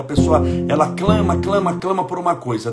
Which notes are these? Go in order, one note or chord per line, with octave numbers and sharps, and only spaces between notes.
F2 C3 F3
F2 C3 F3